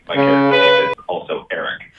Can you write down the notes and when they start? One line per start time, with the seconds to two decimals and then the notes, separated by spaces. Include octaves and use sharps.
0.16 C#3
0.51 B4